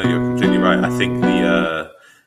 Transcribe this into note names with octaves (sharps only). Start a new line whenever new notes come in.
B2
F#3 B3 D4
B2
F#3 B3 D4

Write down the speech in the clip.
You're completely right. I think the uh,